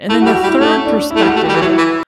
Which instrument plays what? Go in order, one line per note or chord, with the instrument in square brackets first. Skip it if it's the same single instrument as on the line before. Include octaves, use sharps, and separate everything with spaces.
[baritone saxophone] A3 [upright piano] E4
[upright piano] F#4
[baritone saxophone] G3
[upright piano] F#4
[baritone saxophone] G3
[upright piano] E4
[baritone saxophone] A3 [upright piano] C#4
[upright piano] D4
E4
[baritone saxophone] A3
G3
[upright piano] F#4
[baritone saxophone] A3
[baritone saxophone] G3 [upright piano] G4
[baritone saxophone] E3
[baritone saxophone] F#3 [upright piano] E4
[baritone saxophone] E3